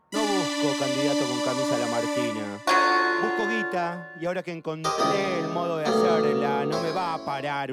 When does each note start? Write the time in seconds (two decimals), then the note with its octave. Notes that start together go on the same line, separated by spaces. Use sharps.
0.12 D4 D5 B5
2.67 D3 F#3 F4 F#4
4.84 C4 G4 A#4 D#5 G#5 A5
4.98 C#2 D#3 E4 G4 D#6
5.85 D2 B2 F#3 G3 A#3
6.72 C4 C#4 E4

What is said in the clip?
No busco candidato con camisa a la Martina. Busco guita y ahora que encontré el modo de hacerla, no me va a parar